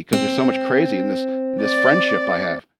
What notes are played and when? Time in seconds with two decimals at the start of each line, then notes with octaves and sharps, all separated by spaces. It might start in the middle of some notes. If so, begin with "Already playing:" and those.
0.13 C4
1.63 D5